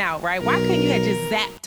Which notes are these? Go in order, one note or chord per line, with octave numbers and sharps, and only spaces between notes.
B1 A#4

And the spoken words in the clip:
out, right? Why couldn't you have just zapped